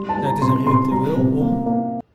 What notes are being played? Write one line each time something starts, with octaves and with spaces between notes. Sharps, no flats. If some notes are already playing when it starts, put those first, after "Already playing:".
Already playing: G3 C6
A5
G3
A#5
C3 C6
C3 C6
G3 A#5
C3
A#3
A#3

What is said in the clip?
Het is een ritueel om.